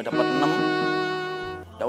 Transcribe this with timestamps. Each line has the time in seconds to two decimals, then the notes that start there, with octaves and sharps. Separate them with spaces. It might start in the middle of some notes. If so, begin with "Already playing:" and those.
0.12 D#3 F#4
0.35 D#3
0.59 D#3
0.82 D#3